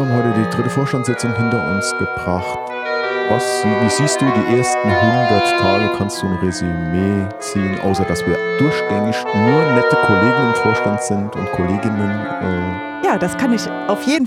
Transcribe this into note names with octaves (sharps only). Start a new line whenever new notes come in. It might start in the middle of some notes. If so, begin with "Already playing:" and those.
Already playing: F3 G#4
A#2
F3
A#2
A#2
A#2
B4
B2 A#4
B2
B2
B2
B2
B2
B2 A4
B2
B4
B2 A#4
B2 G4
B2
B2
B2
B2 D4
D#4
B2 E4
F4
B2 F#4
B2
B2
B2 F4
B2
B2
B2
B2
B2
F3 E4
A2
D#4
F3
F3
A2
F3
A2 G#4
F3 F#4
F4
A2 G4
G#4
F3 A4
A2
F3
B2
B2
B2
B2 A4
B2 A#4
B2 A#4
B2
B2
B2
B2
B2
B2
A2
F3 G#4
A2 F#4
C4
A2 C#4
D4
F3
D4
F3 C#4
F3 D4
A2
A2
A2
F3
A2
B2
B2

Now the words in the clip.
haben heute die dritte Vorstandssitzung hinter uns gebracht. Was, wie siehst du die ersten 100 Tage? Kannst du ein Resümee ziehen, außer dass wir durchgängig nur nette Kollegen im Vorstand sind und Kolleginnen? Äh ja, das kann ich auf jeden